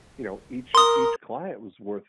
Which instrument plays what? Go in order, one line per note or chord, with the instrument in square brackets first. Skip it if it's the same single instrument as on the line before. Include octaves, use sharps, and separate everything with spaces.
[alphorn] A#4 [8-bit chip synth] C6 D#6